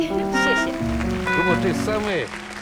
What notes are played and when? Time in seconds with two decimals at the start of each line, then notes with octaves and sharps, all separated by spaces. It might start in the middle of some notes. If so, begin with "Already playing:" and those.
Already playing: E4
0.10 G3
0.34 C4 A#4
0.57 E4
0.80 A#2
1.03 F#3
1.27 F#3 B4
1.49 A#2
1.73 F#2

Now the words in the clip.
谢谢。如果这三位